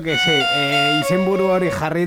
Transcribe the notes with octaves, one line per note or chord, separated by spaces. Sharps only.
F#5
F5
F5
C#5
C#5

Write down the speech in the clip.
que se, eh, izenburu hori jarri